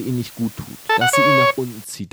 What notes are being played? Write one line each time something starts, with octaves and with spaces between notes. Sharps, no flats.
A4
F#5
C#5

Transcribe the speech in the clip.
ihn nicht gut tut, dass sie ihn nach unten zieht,